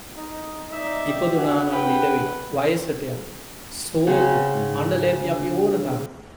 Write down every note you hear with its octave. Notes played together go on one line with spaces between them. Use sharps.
D#4
D#4 D5 E5
G4
D4 F#4 F#5 G#5
B4 G5
C#3 C4 F#4
G#2
D3